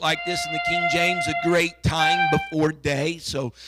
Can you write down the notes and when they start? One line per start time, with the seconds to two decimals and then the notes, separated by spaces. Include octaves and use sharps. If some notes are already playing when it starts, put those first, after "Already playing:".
0.08 F5
2.00 G5